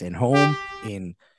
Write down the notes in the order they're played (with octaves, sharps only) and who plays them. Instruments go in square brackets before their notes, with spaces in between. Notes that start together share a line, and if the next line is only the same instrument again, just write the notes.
[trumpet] G4